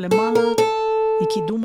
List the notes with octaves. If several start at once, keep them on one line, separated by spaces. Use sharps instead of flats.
A4
A#4
A4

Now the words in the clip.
למעלה היא קידום